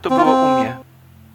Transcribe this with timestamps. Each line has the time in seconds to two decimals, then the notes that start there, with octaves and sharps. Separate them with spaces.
0.10 C4
0.18 F4
0.25 C4